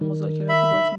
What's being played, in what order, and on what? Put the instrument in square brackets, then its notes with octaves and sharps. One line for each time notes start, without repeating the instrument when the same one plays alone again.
[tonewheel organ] D#3
[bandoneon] E5 B5